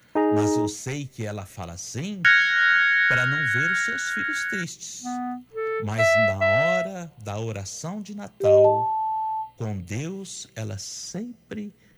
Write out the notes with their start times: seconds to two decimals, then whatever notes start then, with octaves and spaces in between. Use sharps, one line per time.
0.15 D#4 G#4 A#5
2.25 F6 F#6 G#6 A#6 C#7 F7
5.01 B3
5.53 A4
5.98 E5
6.41 E5
8.40 G4 D#5
8.64 A5